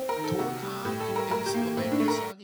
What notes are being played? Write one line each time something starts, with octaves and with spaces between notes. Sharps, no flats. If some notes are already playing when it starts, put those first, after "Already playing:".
Already playing: C4
A#4
D#3
A4
C3 F#4
G3
A2 G4
A4
G3
A#4
A2 A#4
G4
A#3
G4
A2 C4
D4
A3
A#4